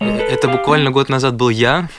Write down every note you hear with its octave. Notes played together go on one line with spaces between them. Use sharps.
G#3 C#5 D#5
A4 B4
G4 F5
B3 C4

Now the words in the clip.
Э, Это буквально год назад был я.